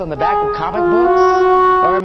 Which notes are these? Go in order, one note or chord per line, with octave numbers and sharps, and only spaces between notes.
G#4
F4
F#4
F#4